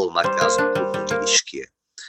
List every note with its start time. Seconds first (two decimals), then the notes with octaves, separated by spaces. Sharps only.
0.24 G3 C5
0.41 A#3
0.58 D4
0.75 G3
0.94 G3
1.11 A#3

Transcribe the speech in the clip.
olmak lazım kurduğun ilişkiye.